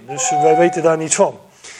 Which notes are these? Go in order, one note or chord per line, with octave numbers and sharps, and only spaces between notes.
G5
C5
F#5